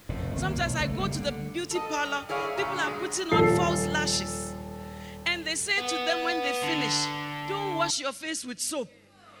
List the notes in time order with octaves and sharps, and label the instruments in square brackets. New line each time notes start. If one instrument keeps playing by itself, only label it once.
[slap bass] F1 F2 A2
C2 D#3 G#3 A#3
B1
C#2 G#3 A3
F#1 G3 A#3
D3
[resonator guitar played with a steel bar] A4 D#5
G3
E4 G#4 C#5 D5 F5
G2 A#2 D3 C#4
G2 F#3 G#3
[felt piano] D#1 F3 A4 C7
[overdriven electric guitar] B3
D3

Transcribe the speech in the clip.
Sometimes I go to the beauty parlor, people are putting on false lashes. And they say to them when they finish, don't wash your face with soap.